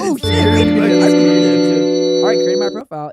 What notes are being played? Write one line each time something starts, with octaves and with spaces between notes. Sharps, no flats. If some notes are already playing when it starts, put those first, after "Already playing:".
F#2 F3 D4 A4 A5
F#4 B4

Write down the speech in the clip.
oh shit! Kirby minute. I Buckets remember kid." that episode. All right, creating my profile.